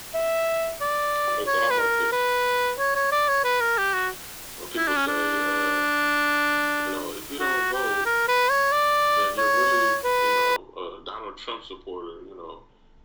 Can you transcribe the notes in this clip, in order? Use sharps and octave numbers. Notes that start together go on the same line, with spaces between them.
E5
D5
C#5
B4
A#4
B4
C#5
C#5
D5
C#5
B4
A#4
G4
F#4
E4
D4
C#4
D4
F#4
G4
A#4
B4
C#5
D5
C#5
B4